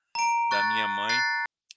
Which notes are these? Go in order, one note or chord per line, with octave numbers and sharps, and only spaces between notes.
A#5 D7
C#6 F#6 A6
F#6 A6 C7